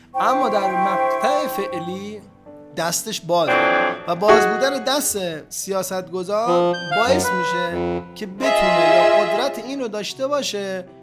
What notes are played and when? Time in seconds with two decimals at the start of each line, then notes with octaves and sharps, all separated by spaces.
0.14 E4 C5 G5 C#6
3.48 F2 E3 F#3 C4 D4 D5
4.28 F#4 G#4 D#5
6.46 F3
6.73 G6
6.91 F5
7.06 F#2
7.24 B4
7.71 F2
8.43 F4 G#4 D#5 E5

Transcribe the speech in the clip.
اما در مقطع فعلی دستش بازه و باز بودن دست سیاستگزار باعث میشه که بتونه یا قدرت این رو داشته باشه